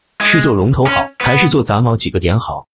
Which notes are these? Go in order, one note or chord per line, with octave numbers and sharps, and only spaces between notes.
G#3
C#4
B3